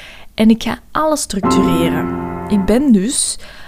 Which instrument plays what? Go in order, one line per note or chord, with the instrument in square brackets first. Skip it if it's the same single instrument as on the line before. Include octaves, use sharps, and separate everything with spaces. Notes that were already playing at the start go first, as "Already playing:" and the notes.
[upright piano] B1 F2 C3 C6 E6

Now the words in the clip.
en ik ga alles structureren. Ik ben dus